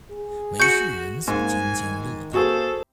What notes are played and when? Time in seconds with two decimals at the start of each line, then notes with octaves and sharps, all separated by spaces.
0.12 G#4
0.60 F#4 C#6 G6 C#7
1.28 G#2 A#3 G#5
1.81 D#3
2.34 A#3 F#4 G#4 A4 C5